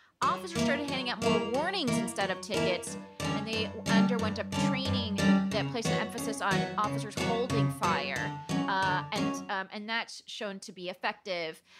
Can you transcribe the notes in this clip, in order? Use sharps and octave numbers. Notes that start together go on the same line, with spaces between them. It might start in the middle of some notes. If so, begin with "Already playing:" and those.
F#3
A#3 E4 A#4
F#3
A#3 E4 A#4
F#3
A#3 E4 A#4
F#3
A#3 E4 A#4
G2
D3 G3 C#4
G2
D3 G3 C#4
G2
D3 G3 C#4
G2
D3 G3 C#4
C#3
F#3 B3 F#4 C#5
C#3
F#3 B3 F#4 C#5
C#3
F#3 B3 F#4 C#5
C#3
F#3 B3 F#4 C#5
D3
F#3 C#4
D3
F#3 C#4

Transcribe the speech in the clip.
Officers started handing out more warnings instead of tickets, and they underwent a training that placed an emphasis on officers holding fire, uh, and um, and that's shown to be effective.